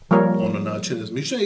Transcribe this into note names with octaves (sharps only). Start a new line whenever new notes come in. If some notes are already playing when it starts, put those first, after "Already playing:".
F3 G3 A#3 A#4 C#5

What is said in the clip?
ono način razmišljanja.